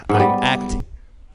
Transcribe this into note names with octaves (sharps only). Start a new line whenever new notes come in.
G#2
B3
G3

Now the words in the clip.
I'm acting.